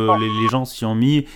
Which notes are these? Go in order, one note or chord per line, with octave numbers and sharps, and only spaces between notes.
C#6